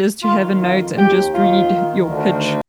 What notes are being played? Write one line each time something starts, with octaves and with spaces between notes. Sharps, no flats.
D#3 F4
F2 F4
D#2 G4
D#3 F4
D#3
D2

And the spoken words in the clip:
is to have a note and just read your pitch